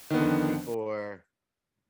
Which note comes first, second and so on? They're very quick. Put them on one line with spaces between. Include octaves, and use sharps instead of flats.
D#3 B3 D3 F2